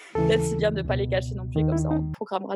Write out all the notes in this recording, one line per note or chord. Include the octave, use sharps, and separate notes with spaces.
D#2 C#3 E3 A4
C#2 B2
D#2 D#3
E4
D#4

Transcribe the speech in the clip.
peut-être c'est bien de ne pas les cacher non plus, comme ça on ne programmera